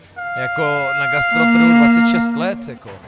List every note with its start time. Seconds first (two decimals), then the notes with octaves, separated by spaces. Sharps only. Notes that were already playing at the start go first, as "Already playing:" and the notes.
0.18 F5
1.33 A#3